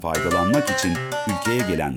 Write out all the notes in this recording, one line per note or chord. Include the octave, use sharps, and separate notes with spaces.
C3
D5
F#4
C4
G#5
C3
D4
C#4
A#4
G#3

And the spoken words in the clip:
faydalanmak için ülkeye gelen